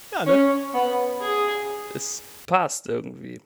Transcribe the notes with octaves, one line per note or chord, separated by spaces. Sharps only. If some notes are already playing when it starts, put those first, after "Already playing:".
C#4
B3
G#4